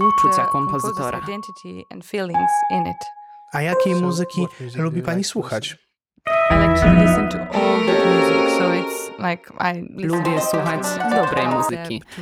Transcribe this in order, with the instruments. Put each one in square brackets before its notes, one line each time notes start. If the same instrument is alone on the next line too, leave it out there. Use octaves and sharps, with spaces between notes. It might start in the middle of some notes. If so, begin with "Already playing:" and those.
[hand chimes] C#6
G#5
[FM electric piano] C5
[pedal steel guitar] D#5 [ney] E5
[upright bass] E2 [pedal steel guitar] E3
[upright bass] F3 [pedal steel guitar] B3 D#4 D#5
[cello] A3 B3 [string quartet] A#4
[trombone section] A#3 C4 C#4 [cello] F#4 D#5 [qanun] G4 A4 C#5
[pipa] F3
C4
D#5
G4
C3
D4
F#5
D5
C5
G#3
D#4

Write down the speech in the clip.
uczucia kompozytora. Feelings in it. A jakiej So muzyki lubi pani like słuchać? I like to listen to all good music, so it's like I Lubię to słuchać music, dobrej to muzyki.